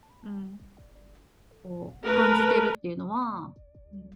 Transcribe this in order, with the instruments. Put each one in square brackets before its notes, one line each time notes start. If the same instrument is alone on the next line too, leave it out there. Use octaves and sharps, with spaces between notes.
[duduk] A3 [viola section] A#4 B4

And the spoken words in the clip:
うん。こう感じてるっていうのは